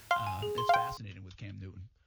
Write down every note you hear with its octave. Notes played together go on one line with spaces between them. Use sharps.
F5 C6
G#5
G#4
C6
F5
G5 C6